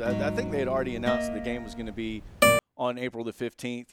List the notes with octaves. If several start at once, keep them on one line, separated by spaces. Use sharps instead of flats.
G#2 F#3
A#3 D#5 E5
F#2 A#2 D#3 D5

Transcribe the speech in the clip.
I, I, think they had already announced that the game was going to be on April the 15th.